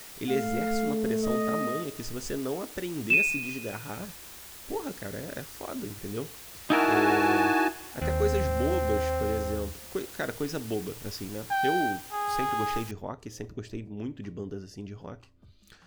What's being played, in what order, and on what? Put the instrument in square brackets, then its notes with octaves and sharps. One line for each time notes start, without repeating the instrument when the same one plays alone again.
[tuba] A3 [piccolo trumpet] F5
[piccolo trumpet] D#5
[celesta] D#7 E7
[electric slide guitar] D#4 E4 A#4 [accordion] F#4 G#5 A5
[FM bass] D#2 [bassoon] C4
[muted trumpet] G5
G#4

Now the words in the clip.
ele exerce uma pressão tamanha que se você não aprender a se desgarrar, porra, cara, é, é foda, entendeu? É, até coisas bobas, por exemplo. Co cara, coisa boba, assim, né? Eu sempre gostei de rock, sempre gostei muito de bandas assim de rock.